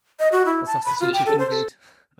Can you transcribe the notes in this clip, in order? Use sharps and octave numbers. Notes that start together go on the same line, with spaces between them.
D#5
F#4
E4
A5
B5
F4
G5
A4
C5
A4